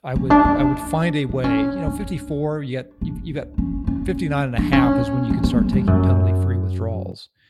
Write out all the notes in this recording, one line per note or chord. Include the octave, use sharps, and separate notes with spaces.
C#4
D4
D4
D4
C#4
D4
D4
C#4
C#4
D4
C#4
C#4
C#4
F#3
G2
F#2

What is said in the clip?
I would I would find a way, you know, 54, you got you've, you've got 59 and a half is when you can start taking penalty free withdrawals.